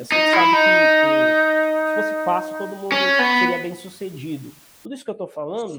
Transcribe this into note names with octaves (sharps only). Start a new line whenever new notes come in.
D#4
E4
D#4
C#4
B3